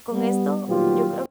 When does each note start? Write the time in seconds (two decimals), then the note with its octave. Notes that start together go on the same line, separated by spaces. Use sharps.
0.11 G3 B3
0.67 A#2 D#3 F#3 B3 F4 G4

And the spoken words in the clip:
con esto yo creo